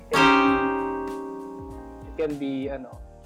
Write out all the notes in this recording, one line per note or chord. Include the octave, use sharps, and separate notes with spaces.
C#4 D#4 G4 C5